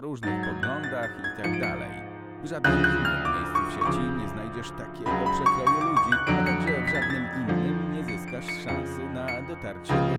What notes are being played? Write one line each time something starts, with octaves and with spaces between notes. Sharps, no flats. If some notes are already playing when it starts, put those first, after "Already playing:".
G#2 F#3 A6
G#6
F#6
A6
A6
G#6
G#2 F3 C#7
D7
C#7
D2 C#3 F3 F#6
F#6
F6
D6
C#6
C#6
D2 C#3 F3 D6
C#2 C#3 F#3 B5
B5
C#6
C#6
D6
C#6
F#6
F2 D3 F#3 D7
C#7
B6
B6
A6
G#6
A6
F2 D3 F3
C#7
D7
C#7
F2 C#3 F3 C#7
C#7
C#2 C#3 F3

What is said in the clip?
różnych poglądach itd. W żadnym innym miejscu w sieci nie znajdziesz takiego przekroju ludzi, a także w żadnym innym nie zyskasz szansy na dotarcie do